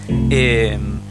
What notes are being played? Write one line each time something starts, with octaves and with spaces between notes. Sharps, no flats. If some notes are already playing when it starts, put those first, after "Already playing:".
C2 C3 F3 A3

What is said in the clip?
Eh,